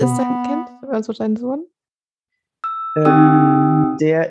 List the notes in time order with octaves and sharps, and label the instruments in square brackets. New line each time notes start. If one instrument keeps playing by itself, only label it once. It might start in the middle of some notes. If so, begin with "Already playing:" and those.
[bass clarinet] B3
[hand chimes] E6
C4 D#4 G4 G5 D#6 E6